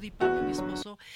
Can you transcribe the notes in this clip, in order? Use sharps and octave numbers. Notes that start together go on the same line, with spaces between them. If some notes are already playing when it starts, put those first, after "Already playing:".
E2 F#4
D3
F#3